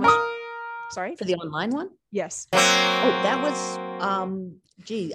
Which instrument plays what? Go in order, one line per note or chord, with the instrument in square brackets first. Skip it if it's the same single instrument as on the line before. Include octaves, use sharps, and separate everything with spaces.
[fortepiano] A#4 D#6
[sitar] F#3 A#3 C4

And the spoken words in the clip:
much one? sorry? For the online one? Yes oh that was um gee